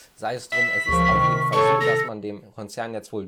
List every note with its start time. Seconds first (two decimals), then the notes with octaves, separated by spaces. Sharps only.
0.52 E5 B6
0.89 C#2 F3 A#4 C#6
1.12 C3 D#3
1.53 A4 C#5 A5 C#6
1.80 A4 A#6